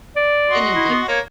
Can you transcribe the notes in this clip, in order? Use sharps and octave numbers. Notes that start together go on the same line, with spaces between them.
D5
F#4 D#5 C6
E4
B3
A#3 C#5